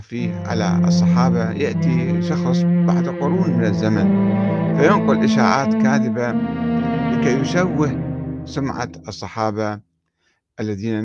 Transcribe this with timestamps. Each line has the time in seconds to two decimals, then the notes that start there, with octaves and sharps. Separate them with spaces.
0.17 G2 E3 F3
1.70 E3
2.07 F3
3.23 A2 E3
3.99 G3
4.76 A3
6.28 E2 C3 D#3 A#3